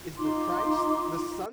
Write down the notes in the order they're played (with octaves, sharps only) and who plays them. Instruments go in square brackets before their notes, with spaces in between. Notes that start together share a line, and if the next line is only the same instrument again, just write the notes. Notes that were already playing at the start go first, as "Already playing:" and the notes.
[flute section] D#4 F4 C6 D6